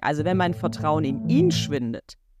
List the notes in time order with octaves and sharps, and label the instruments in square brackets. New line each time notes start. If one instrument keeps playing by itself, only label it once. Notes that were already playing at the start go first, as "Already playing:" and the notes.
[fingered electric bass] A2
A2
A2
A3
A2
A2
A3
E3
A2
A2